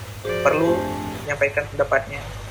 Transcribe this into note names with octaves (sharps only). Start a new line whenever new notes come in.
F3 F#4 G#4 C5 D5
F2 A3 D4 F4 G4 G#5 A5